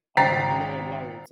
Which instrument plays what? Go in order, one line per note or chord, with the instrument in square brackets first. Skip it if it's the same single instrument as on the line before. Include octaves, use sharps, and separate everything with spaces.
[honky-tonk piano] G#1 G5 A#5 A6 B6 C7